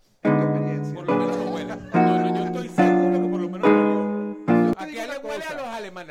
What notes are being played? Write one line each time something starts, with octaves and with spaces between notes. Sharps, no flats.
D3 G#3 B3 D#4
A#2 F#3 D4 G#4 B4
F3 A#3 D#4 F#4
F#3 D4 F4
G#3 D#4 G#4 B4
A#2 F3 A#3 D4 F4